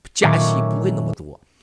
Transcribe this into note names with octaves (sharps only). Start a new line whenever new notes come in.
A#2 D#3 F#3 A3 C#4 D6